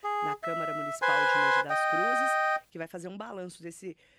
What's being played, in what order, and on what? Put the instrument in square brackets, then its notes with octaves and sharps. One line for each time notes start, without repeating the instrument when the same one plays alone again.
[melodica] G#4
E5
B4 C5 G#5 C6
D#5 G5